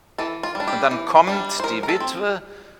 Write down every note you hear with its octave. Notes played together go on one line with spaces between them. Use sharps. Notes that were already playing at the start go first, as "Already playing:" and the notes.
E3 A4
F4
G3
D4
G4
E3
G3 D4
C5
F3 A#4
A#4
A4
C4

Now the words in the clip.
Und dann kommt die Witwe